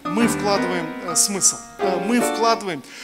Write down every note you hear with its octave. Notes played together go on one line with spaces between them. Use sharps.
D4 D#6
D#2 G3 B3 D4
B3 C4 A#4 D#5
A#3 D#6
G3 C#4 F4 G4 G#4
D4 F4 F#4 A4 D5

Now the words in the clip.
мы вкладываем э, смысл, э, мы вкладываем.